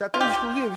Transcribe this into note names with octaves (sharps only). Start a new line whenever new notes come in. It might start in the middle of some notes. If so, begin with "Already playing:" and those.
F4
G4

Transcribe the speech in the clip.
Ah, tem os exclusivos?